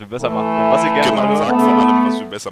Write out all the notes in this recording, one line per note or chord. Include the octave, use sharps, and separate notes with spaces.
E3 A3
G#3
A3 B3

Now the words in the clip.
wir besser machen können. Was ihr gerne genau, mal hören sagt würdet. vor allem, was wir besser